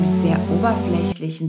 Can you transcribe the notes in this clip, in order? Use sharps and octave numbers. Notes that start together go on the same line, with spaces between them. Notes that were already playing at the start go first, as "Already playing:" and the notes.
Already playing: F#2 F#3 A3
G3 B3